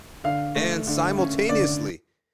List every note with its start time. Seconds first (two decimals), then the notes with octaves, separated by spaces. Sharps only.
0.24 D3 F5
0.55 A3
0.87 D3
1.18 C#4
1.49 D3 D5